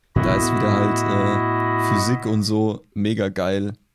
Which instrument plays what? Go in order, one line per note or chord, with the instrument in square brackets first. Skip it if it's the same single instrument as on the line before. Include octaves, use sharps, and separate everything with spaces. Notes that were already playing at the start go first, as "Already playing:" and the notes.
[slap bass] A2 B3 [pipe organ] E4 F#4 D#5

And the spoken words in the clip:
da ist wieder halt äh, Physik und so mega geil.